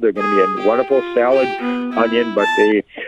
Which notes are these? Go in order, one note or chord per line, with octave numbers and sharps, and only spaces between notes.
G#4
G4
F4
G4
B3
E4
A5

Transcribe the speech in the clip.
They're going to be a wonderful salad onion, but they